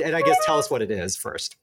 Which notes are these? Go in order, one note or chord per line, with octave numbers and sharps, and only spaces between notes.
C#5
F#5
D#5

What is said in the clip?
And I guess tell us what it is first.